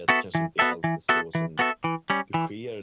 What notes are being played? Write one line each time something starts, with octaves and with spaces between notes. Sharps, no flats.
B3 F#4 A4 E5
E3
B3 F#4 A4 E5
E3
B3 F#4 A4 E5
E3
B3 F#4 A4 E5
E3
G3 C#4
E3